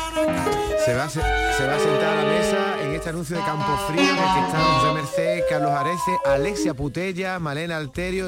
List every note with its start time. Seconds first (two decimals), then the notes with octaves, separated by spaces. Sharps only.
0.16 D#4
0.28 F2
0.46 G#4
0.70 D#5
1.17 A4 F#5 G5
1.69 G#3 G4 A4 D5 D#5
3.35 G3
3.60 G3
3.97 C#4 F4 G4
4.17 F#3
4.37 F2
4.54 D#3 C4
5.12 C#5
5.25 D#5
5.36 C5
5.58 F5
5.76 C6
5.98 B5
6.21 C#5
6.37 G#4
6.57 D#4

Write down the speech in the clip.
Se va, a se, se va a sentar a la mesa en este anuncio de Campo Frío en el que están José Merced, Carlos Arece, Alexia Putella, Malena Alterio.